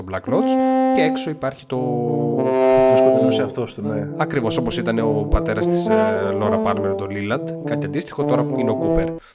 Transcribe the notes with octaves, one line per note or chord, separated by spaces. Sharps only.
C4
D3
D3
C3
D3
E3
E3
F3
D3
E3
F3
A3
G3
A3
G3
E3
D3
D3
C3
E3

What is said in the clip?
στο Black Lodge και έξω υπάρχει το. Ο σκοτεινός Ο- εαυτός του, ναι. Ακριβώς όπως ήταν ο πατέρας της ε, Λόρα Πάρμερ, τον Λίλαντ. Κάτι αντίστοιχο τώρα είναι ο Κούπερ.